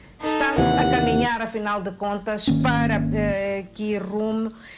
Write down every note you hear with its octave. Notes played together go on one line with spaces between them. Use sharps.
D#4 A4
D#2 C3 E3 F#5
G#1 D#3 A#3 C#4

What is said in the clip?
Está-se a caminhar, afinal de contas, para eh, que rumo?